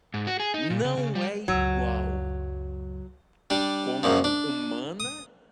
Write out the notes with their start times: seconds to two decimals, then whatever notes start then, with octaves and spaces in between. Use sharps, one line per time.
0.14 G#2
0.27 F#4
0.40 G#4
0.54 D#4
0.70 A#2
0.84 C#3
0.97 C#3
1.15 G3
1.48 C#2 F#2 F#3
3.50 G3 D4
4.03 F#2 A#2 F3
4.24 D4
5.00 D#6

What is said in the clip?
Não é igual. Como humana,